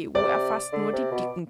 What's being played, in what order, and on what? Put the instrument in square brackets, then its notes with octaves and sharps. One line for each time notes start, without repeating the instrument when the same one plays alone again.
[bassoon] C3 [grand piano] D5
[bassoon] D3
C3
B2